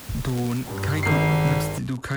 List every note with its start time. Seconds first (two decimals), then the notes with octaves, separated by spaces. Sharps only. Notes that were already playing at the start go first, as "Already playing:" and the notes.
0.64 G2
1.03 G#1 C7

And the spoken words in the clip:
du, nimmst, du